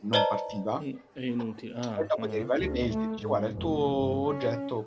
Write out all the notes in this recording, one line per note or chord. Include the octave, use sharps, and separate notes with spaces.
B4 C5 D5 D#5 A5 A#5
D2
A3
G#2
F1
G1
C#4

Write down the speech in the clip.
non partiva. È inutile. Ah, e dopo ti arriva l'email e ti dice guarda il tuo oggetto